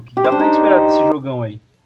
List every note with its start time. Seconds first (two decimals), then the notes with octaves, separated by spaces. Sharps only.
0.17 G4
0.24 C5
0.32 D4
0.40 D#4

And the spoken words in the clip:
O que dá pra gente esperar desse jogão aí?